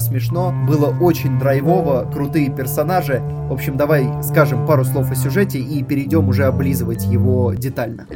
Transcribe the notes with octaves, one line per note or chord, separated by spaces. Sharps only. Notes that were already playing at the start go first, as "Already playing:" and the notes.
Already playing: A#2
C3
C3
E3
D3
D3
D3
C3
G2
F2
G2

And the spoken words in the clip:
смешно, было очень драйвово, крутые персонажи. В общем, давай скажем пару слов о сюжете и перейдем уже облизывать его детально.